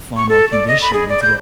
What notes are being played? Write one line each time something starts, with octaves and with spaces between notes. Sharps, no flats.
C#6
A4
D5
D#5
B5
G#4
D5
G6